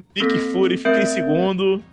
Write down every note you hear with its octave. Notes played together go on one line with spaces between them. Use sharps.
A#3 C4 A4 A#6 B6
A3 C4 A#4 E5 G6 D7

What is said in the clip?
Nick Fury fica em segundo.